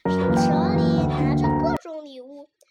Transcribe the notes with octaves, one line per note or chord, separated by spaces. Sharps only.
F#2 A#4
B4
E3 A#3
G5
F#2
E3 A#3
D2
D3 A#3
D2 A#5